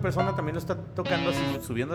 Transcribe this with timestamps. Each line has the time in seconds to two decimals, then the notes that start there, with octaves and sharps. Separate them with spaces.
0.19 F5 B5
1.06 C#4 G#4
1.37 E4